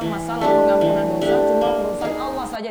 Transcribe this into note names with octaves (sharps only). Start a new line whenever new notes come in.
E3
A3 D4 G4
E3
A3 D4 G4
A#3
D#4 G#4